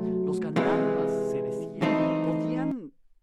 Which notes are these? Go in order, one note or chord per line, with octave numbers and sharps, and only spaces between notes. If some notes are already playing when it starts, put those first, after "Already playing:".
Already playing: C3 F#3 A3
C3 E3 G#3
E3 A3 C4 D#4